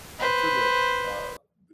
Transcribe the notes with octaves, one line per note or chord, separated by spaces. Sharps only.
B4 C5